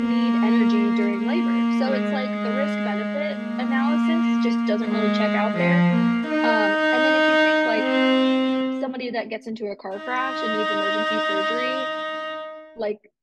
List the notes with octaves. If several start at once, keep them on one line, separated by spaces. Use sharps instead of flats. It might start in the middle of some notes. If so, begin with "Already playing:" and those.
Already playing: A#3
A#3
G#3
A#3
G#3
F3
A#3
D#4
C4
D#4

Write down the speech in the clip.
need energy during labor. So it's like the risk benefit analysis just doesn't really check out there. Um, and then if you think like somebody that gets into a car crash and needs emergency surgery, like